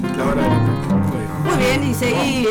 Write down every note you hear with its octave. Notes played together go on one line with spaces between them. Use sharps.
C3 F4
F2
D#3
D#4
C#3 F4
C#3
F2
D#3
D#3
F2
D#3 G4
D#3
G#2
D#3
D#3